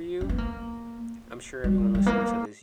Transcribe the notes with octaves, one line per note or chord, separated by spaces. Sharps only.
C#4
B3
A#3
G3
G3
A#3